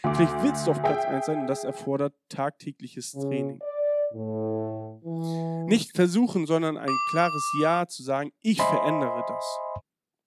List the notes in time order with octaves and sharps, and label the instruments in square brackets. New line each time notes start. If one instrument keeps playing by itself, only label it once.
[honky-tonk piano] D2 D6
G#4 E5 G5
[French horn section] C#3
D5
A2
E3
[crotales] D6
[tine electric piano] C5 D#5 E5 G#5 B5 C6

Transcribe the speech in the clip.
Vielleicht willst du auf Platz 1 sein und das erfordert tagtägliches Training. Nicht versuchen, sondern ein klares Ja zu sagen, ich verändere das.